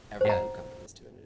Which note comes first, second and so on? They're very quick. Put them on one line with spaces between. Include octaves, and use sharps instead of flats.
C5 F#5 A#5